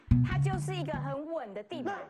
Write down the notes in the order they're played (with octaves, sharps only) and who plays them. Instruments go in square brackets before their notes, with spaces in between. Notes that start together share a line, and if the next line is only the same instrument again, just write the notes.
[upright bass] B2
C#3
D3
D3